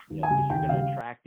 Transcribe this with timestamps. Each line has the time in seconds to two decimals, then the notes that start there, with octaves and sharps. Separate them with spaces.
0.10 D#2
0.23 G#5
0.30 C#3 G3
0.50 D#2 G5
0.69 C#3 G3 F5